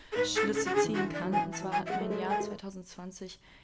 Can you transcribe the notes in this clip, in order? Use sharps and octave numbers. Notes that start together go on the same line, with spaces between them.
A4
G#2 B4
A4
C#3
A4
F#4
D3 G#4
E3
D3 F#4
D5
F#3
E3 G#5
A5
F#3
G#5
E5
G#3 F#5
A3
G#3 E5
G#5
G#3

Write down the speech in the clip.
Schlüsse ziehen kann. Und zwar hat mein Jahr 2020